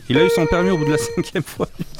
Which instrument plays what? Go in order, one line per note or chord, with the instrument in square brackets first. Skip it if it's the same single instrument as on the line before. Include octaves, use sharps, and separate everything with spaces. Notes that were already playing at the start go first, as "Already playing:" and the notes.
[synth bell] A#4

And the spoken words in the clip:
Il a eu son permis au bout de la cinquième fois.